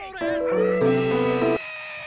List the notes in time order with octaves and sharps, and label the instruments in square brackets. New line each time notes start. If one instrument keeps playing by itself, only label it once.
[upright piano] E4 [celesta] D5
[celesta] B4
[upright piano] F#3
[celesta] A4
B4
[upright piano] C3 [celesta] A4
[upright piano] B3
[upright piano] E4 [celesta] A4